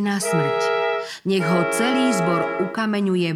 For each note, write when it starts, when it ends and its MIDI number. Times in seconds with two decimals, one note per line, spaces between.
0.22 1.01 68
0.22 1.01 70
0.22 1.01 76
1.40 2.74 61
1.40 2.74 64
1.40 2.74 68
1.40 2.74 70
1.40 2.74 76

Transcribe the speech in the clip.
na smrť. Nech ho celý zbor ukameňuje